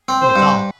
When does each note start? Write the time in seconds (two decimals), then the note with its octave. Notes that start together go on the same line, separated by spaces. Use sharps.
0.08 C4
0.22 C5
0.36 G2